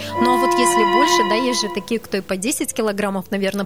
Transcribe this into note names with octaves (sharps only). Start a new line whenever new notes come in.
F4 B5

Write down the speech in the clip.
Ну а вот если больше, да, есть же такие, кто и по 10 килограммов, наверное,